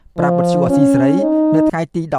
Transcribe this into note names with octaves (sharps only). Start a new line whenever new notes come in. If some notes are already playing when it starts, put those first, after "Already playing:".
F3
C#4
D#4